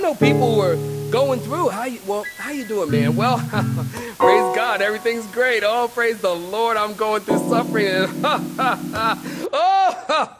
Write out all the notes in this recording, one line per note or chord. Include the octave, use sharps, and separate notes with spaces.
A2 D3 G#4
G#6 B6
B2 D3 D#3 A#3
A2 C3 A3
F#4 B4 A#5 C6
D#3 F3 F#3 B3 D4 E4